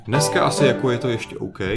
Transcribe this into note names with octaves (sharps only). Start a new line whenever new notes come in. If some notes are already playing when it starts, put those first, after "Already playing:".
A2 G3 D4 G4 B4
A2 G3 D4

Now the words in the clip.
Dneska asi jako je to ještě OK,